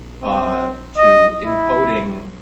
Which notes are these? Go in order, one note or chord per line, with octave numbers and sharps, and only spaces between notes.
C4
D#5
E4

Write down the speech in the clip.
uh, to encoding